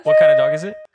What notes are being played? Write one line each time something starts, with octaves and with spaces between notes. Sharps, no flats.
D#5